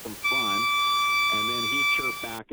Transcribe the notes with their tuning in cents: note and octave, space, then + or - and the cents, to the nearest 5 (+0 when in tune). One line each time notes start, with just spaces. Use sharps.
D6 -20